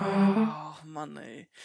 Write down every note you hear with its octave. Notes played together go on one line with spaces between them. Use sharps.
G3
A3